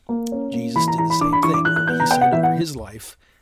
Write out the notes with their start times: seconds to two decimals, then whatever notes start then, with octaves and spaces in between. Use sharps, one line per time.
0.09 A#3
0.32 C#4
0.53 A#3
0.76 E3 B5
0.88 A#5
0.98 E3 A#5
1.10 B5
1.20 D4 D6
1.33 B5
1.43 E3 C#6
1.54 D6
1.65 E3 F#6
1.76 F#6
1.87 B3 G6
2.00 A#5
2.10 B3 G5
2.21 F#5
2.32 E3 E5
2.43 F#5